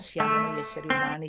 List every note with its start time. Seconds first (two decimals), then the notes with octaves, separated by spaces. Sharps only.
0.20 A3
0.90 C4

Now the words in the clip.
siamo noi esseri umani?